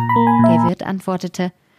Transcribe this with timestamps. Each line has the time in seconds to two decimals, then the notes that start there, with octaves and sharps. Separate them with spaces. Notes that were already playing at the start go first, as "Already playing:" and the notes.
Already playing: A#2 A#5
0.09 B5
0.16 A#3
0.27 G#5
0.39 A#2 E5